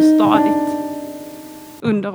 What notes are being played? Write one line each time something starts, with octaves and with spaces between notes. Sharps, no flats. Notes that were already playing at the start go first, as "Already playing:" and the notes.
Already playing: D#4
D4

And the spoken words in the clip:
stadigt under